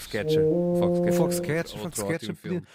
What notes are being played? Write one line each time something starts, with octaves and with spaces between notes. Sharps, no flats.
D#3
F3